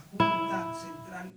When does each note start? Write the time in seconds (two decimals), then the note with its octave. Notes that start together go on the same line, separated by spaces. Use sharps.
0.20 E4